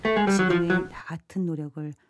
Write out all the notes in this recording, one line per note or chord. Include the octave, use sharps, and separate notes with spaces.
A3
G#3
G3
F#3
F3
F#3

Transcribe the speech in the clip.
지금의 나 같은 노력을